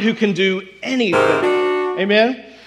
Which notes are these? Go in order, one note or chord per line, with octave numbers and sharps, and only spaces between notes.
G#2 C3 D#3 A#4 C5
D4 F#4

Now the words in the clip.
who can do anything? Amen?